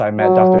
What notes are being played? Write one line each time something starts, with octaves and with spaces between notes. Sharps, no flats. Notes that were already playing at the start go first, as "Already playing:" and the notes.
F#3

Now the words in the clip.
I met Dr.